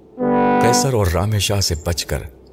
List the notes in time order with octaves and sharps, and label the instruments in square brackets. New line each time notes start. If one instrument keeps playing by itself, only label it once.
[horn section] D3 G3 B3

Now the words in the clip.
قیصر اور رام شاہ سے بچ کر